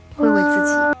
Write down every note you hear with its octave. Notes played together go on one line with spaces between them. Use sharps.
D4